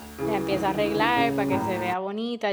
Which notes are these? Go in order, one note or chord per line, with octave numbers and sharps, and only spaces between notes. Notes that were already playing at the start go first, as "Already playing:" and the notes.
Already playing: D2
C#3 E3
D2 D#3
D#3
D3
C#3 E3
D3
A1 C#3
A2 F#3 A#3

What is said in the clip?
la empiezo a arreglar para que se vea bonita.